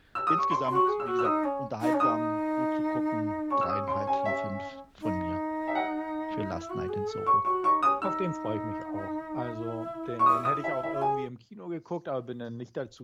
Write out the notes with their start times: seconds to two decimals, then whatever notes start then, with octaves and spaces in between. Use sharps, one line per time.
0.15 E6
0.27 D#6
0.38 C#6
0.51 C6
0.65 F#4 C6
0.75 C#6
0.87 G#4
1.00 E6
1.06 F#4
1.19 E6
1.25 D#4 D#6
1.44 C#4
1.81 D#4
1.93 C#4
2.00 D#4 D#6
3.50 C#4 C#6
3.61 E6
3.70 D#6
3.88 C6
4.07 G#5
4.25 E5
5.01 D#4
5.68 E5
5.75 F#5
6.51 E4
6.70 F#4
6.88 G#4
7.07 A4
7.27 C#6
7.45 F#4 C#6
7.64 D#4 C#6
7.83 C#4 D#6
8.01 D#4 E6
9.51 E4
10.19 C#6
10.26 E4 D#6
10.45 D#6
10.64 E5
10.83 E5
11.01 G#4 G#5